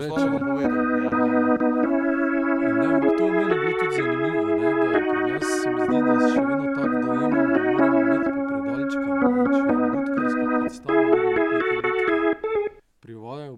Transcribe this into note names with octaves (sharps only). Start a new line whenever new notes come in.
C#4
C#4
B3 D#4
B3 D#4
B3 D#4
C#4 E4
E4 G#4
F#4 A4
E4 G#4
D#4 F#4
D#4 F#4
B3 D#4
C#4
B3 D#4
C#4 E4
D#4 F#4
C#4 E4
C#4
B3
C#4
B3 D#4
C#4
B3 D#4
E4 G#4
F#4 A4
E4 G#4
F#4 A4
F#4 A4
E4 G#4
A4
G#4